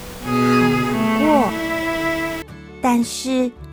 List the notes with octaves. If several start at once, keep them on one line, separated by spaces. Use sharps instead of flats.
B2 G#4
A3
E4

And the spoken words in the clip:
好难过，但是